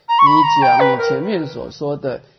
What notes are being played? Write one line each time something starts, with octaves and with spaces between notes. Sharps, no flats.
A#5
C#6
B5
A#5
G5
B4
A#4